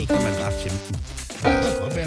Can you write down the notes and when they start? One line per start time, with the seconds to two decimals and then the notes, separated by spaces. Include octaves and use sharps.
0.10 G3 D4
1.44 B3 C#4 A#4 C5 G5